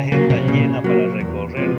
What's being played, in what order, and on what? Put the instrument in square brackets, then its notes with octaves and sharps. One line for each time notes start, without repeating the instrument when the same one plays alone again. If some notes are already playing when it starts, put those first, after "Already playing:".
Already playing: [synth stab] C#3
[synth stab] C#3 [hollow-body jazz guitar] F#3 A#3
[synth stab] C3
[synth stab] A#2 [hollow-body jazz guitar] C#3
[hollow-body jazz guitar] F#3 A#3
E2
C3 F3 G#3 B3